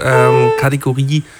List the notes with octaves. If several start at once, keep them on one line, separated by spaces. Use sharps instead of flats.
A4